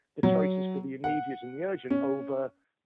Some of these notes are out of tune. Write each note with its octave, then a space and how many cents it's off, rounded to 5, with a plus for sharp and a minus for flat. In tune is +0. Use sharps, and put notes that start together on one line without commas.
F#3 +15
F#5 -10
C#4 +10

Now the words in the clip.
the choices for the immediate and the urgent over